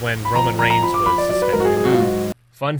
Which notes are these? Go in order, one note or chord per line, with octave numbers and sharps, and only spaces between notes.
B5
F2 A#5
F2 A#5
A#5
F3 B5
D6
F3 B5
D5
F#3 D5
B4
G#2 A#4
F#4
G#4
F#3 G#4
F#4
F4
G#2 F#4